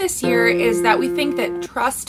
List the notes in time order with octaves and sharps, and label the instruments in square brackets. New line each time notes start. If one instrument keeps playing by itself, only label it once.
[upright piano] F3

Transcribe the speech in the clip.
this year is that we think that trust